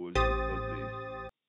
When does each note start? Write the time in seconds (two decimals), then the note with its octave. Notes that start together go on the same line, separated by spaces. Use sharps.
0.15 A1 G4 C5 D#6 A6